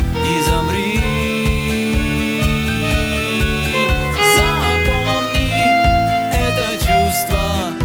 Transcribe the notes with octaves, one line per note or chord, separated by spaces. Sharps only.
A#4
C5
C#5
D#5
D#5
C#5
C5
G#4
G#4
D#5
F5
D#5
F5
D#5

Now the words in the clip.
и замри. Запомни это чувство